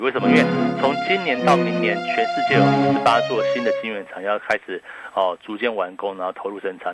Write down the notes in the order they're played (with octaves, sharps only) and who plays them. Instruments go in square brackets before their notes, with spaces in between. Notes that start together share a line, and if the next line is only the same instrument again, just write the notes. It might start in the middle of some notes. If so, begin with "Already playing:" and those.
[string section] C#3 F3 G#3 B3 F5
F5
F3 B3 D#5
F5
C#3 G#3 C#4
D#5
C#5